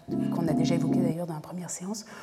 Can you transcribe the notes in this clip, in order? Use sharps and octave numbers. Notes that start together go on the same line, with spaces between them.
C#3 G#3 B3 E4
C#3 G#3 B3 E4
C#3 G#3 B3 E4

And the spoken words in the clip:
et qu'on a déjà évoqué d'ailleurs dans la première séance,